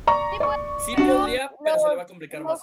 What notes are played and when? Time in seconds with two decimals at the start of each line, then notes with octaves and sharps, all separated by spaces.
0.07 D5 A#5 C#6
0.40 D5 C#6
0.97 D4 F#4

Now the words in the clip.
Sí, Sí Pero podría, pero se le va a complicar los más.